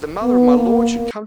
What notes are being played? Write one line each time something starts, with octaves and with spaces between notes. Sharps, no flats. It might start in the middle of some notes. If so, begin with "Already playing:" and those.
B3
A#3